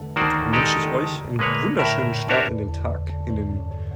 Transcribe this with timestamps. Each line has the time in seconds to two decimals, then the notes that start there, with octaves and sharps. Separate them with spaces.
0.16 D#3 A#3 F#4 C5 D5
0.53 D#3 G#3 G4 A4 D5 D#5
1.39 G#3 A#3 B4 C#5
1.79 A2 A#4 E5
2.29 D4 F#4 G4 A#4 C#5 E5